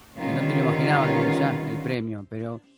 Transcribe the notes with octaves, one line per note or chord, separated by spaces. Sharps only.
D3 D#3 G3 B3 C#4 F4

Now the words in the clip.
que no te lo imaginabas desde ya el premio, pero